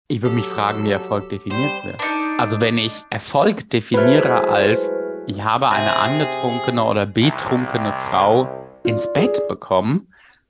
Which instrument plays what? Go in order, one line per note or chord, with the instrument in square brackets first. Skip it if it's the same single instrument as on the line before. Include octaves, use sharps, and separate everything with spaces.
[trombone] F#3 [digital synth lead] G4 [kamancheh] A4 E6
[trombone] G3 [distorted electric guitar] C5
[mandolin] D4 D#4
[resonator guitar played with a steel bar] F#3 A3 [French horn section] G#3 E4 G#4 [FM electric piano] B4 F6 [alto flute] C5
[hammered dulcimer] C3 [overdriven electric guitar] G#4
[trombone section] C2
[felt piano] F4 [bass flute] D5
[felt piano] G#4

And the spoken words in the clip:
Ich würde mich fragen, wie Erfolg definiert wird. Also wenn ich Erfolg definiere als, ich habe eine angetrunkene oder betrunkene Frau ins Bett bekommen,